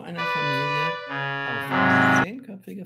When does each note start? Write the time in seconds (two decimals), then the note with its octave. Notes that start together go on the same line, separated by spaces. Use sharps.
0.17 B4 D5
1.08 C#3
1.69 G#2 C3 F#3